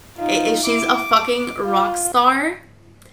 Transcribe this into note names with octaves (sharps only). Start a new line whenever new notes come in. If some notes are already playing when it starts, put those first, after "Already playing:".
D#4 F4
E4 D6
D6
F4